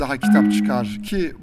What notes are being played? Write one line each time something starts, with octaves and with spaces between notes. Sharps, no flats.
G#3
A3
D#4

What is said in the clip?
daha kitap çıkar ki